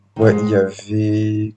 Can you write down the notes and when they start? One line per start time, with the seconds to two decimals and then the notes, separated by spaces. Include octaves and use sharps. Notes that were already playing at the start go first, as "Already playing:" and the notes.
0.16 D#3
0.22 G#2
0.27 G#3